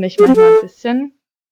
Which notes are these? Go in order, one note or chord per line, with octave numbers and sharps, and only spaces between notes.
G#4
C4
A4